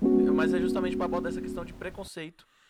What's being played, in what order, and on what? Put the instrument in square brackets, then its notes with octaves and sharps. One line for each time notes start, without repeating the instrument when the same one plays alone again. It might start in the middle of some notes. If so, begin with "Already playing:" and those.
[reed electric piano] G#3 B3 C#4 F#4